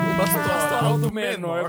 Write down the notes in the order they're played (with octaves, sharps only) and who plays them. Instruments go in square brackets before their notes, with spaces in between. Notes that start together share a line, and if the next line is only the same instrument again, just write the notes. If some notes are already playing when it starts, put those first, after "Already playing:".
Already playing: [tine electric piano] E3 F#3 G3 [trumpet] E4
[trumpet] D4
[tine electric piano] D3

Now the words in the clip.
O Pastoral do menor.